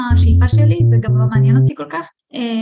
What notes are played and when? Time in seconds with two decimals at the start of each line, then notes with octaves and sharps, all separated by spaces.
0.10 F2
0.23 E2
0.32 F2
0.53 A2
0.80 A#2
1.08 B2
1.35 C3